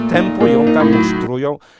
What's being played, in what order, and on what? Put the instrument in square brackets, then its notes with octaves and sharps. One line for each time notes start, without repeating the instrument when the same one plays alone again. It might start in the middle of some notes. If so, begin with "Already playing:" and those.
Already playing: [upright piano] A#2 [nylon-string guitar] A3
[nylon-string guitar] D#4
[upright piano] A#2 [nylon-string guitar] A#3
[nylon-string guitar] D#4
[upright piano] A2
[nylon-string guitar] F#3